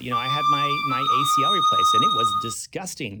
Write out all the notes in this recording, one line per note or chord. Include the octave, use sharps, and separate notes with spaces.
D6
E6
D#6
D6
D#6